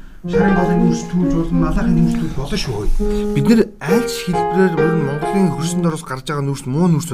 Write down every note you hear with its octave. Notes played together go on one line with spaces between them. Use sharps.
F3
G3 A#4
G#4
G4
F4 G#4
G#3
A#3
C#4
C4
G#3
A#3
G#3
G4 A#4
F4 G#4
G#3 G4 A#4
F4 G#4
E3
F3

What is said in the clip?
шарын голын нүүрс түүж болно, малахын нүүрс түүж болно шүү. Бид нэр аль ч хэлбэрээр ер нь Монголын хөрсөн дороос гарч байгаа нүүрс муу нүүрс